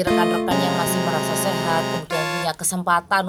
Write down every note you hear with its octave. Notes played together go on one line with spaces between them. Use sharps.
A3 F4 D#5
C3 G#3 C#4 A#5
F#3
F4 C#5 A5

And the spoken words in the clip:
rekan-rekan yang masih merasa sehat kemudian punya kesempatan